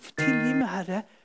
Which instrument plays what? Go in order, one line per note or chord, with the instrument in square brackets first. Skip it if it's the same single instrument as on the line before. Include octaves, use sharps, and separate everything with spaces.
[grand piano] D#3 [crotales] A6 C7 D#7